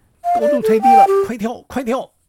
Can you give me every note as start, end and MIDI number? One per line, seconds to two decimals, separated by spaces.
0.24 0.38 77
0.41 0.57 74
0.62 0.80 69
0.82 1.04 79
1.07 1.21 67